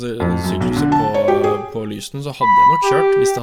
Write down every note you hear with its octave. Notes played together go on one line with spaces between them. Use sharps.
F2
F#2
B1
D3
A5
C#5
G4
G#4
B5
G4